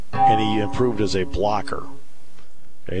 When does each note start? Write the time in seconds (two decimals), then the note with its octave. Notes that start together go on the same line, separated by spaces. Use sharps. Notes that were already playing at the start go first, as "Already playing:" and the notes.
0.13 C#3 C4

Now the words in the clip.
and he improved as a blocker. Okay,